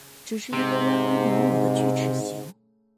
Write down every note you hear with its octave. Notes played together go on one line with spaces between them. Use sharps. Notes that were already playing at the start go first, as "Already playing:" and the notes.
G#2 C3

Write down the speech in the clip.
只是一个歪歪扭扭的锯齿形，